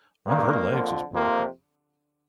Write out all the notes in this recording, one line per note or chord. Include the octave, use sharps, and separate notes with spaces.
G2 D#3 G3 A#3
F2 D3 F3
F2 C3 F3 A#3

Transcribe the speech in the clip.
one of her legs was broken.